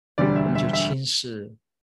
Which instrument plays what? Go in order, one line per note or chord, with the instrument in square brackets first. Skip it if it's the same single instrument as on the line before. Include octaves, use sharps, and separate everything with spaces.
[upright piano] E1 D2 D3 G3 D5
E5
E5
E5